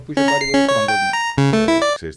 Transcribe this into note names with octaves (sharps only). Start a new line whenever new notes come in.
C#4
A#5
C7
C#4
C#5
G5
A#5
C#3
A3
E4
D5